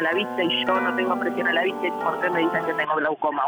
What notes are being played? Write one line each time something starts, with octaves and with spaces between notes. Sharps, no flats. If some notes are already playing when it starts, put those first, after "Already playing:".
Already playing: C5
B2
B2
A#4
A#3 B4
G3
A#3
D3
E3 A#4
A4
C3 F#4
F4
E3 E4